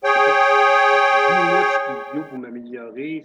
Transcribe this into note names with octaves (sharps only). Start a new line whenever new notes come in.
G#4 C#5 G5